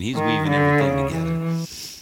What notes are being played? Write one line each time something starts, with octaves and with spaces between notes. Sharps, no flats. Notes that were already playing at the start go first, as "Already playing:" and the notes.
D#3
D3
C#3
E3